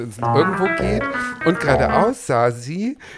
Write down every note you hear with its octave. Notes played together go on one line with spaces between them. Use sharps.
A#2
F#3
G3
E4
B1
C#4
B3
D#4
A#3
D2
A3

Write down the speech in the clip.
ins, irgendwo geht und geradeaus sah sie